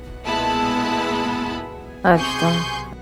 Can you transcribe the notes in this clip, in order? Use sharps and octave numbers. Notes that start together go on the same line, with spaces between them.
A#2 G#3 B3 E4 A5 B5
C3 G#4 G#5 C6 C#6 G6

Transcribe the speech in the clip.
Ah putain.